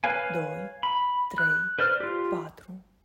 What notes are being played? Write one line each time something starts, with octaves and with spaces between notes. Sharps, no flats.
B4 C#5 F5 G#5
B5
F#6
B4 C5 D5 F6
F4 G4